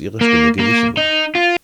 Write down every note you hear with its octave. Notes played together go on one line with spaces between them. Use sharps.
A#3
A#3
D#4
F4